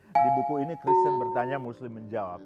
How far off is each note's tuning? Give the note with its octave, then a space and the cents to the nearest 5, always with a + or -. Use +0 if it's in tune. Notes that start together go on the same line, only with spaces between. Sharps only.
F5 +0 G#5 +10
F#4 +0 A#5 -40